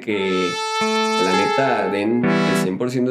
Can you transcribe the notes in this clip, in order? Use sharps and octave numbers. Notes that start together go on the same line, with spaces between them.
A4
A3
G#4
E3 G3 B3 C#4 E4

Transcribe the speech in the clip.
que, que la neta den el 100%